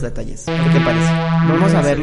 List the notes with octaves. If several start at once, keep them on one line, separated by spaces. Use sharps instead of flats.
E3